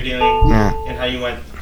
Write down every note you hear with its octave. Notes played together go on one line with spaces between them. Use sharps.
A4 A5 F7